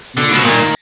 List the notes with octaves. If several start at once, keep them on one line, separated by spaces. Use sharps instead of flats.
D3
B2 F3
A#2 D#3